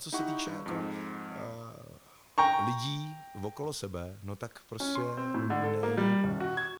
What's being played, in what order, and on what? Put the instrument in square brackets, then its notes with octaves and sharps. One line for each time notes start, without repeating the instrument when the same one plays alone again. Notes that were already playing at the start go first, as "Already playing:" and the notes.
[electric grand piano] D#4 E4 G4 F#5 C#6
G2
F2 G#2
[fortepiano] G5 A#5 C#6
[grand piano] C#4
C6
C4
A2
D3
A4
A#3
G3
D#1
F#4
G#6